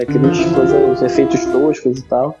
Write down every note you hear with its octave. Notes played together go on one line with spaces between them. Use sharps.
D3
F3
E4
F4
G4
F4
E4
F4
F4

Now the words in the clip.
Aqueles coisas, efeitos toscos e tal.